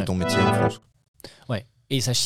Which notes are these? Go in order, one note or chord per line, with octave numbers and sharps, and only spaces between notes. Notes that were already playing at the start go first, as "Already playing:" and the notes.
A2 G3 B3 B4 E5